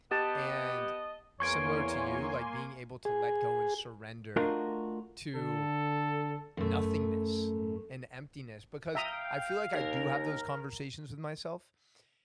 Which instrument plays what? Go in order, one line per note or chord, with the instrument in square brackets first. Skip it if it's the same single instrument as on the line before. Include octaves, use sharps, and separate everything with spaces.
[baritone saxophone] B3 [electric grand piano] G4 [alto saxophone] D#5 [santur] A5
[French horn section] E2 [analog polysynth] A#3 G#5 C6 [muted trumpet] C#5 [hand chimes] C#6 G#6 D7
[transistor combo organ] G#4
[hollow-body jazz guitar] A3 D4 F4 F#4 A#4 D#5
[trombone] D3 [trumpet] A4
[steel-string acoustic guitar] F#2 A3
[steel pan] E5 A#5 D#6 [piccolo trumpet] F5 [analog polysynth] G5
[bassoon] D#2 [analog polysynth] A#4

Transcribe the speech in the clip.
and similar to you, like being able to let go and surrender to nothingness mm. and emptiness because I feel like I do have those conversations with myself,